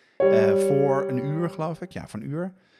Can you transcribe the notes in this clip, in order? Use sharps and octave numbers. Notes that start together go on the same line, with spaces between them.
G3 C#5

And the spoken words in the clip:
eh, voor een uur geloof ik. Ja, voor een uur.